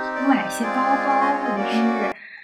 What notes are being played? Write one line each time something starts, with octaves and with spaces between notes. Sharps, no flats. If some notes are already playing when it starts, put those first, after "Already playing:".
Already playing: C4 D#4 G4
D5
G#3 C4 F4 G#4 D5
D5
D#5
C#5
D#5
A#3 C#4 F#4 D5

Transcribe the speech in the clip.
我买一些包包或者是